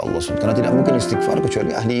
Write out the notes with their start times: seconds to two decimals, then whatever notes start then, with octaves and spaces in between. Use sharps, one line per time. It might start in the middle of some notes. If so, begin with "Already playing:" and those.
0.07 F4
0.28 D4
0.47 C4
0.60 F3
0.74 G3
0.86 E4
1.00 F4
1.14 G4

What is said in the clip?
Allah SWT. Karena tidak mungkin istighfar kecuali ahli